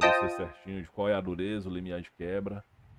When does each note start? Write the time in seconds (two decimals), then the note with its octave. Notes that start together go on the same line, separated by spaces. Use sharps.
0.01 F4 C5 D#5 G5 A5 D#6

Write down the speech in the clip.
você certinho de qual é a dureza, o limiar de quebra.